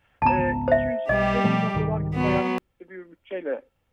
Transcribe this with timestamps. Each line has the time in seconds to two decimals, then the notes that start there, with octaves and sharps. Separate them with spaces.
0.22 G#1 C#2 B3 A5 A#5
0.68 C5 E5
1.09 B1 G3 G4 D#5
1.44 B2 F3 A3
1.74 C2 G#2 D#3
2.14 F#3 B3